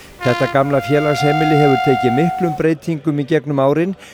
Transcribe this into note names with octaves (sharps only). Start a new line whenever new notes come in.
F4
F5
F#5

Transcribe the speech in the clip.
Þetta gamla félagsheimili hefur tekið miklum breytingum í gegnum árin